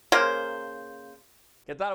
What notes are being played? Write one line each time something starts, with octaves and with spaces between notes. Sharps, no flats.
C#3 A#3 A#4 C5